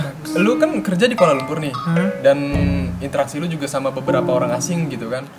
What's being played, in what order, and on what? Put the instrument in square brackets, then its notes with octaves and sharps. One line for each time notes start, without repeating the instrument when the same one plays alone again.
[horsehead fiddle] D#4
[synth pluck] E5 A5 D6 D#6 C7
C#6 D#6
B4 C#5
G#1 E2 A2 F3 D#5
[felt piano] C#3 F3 D4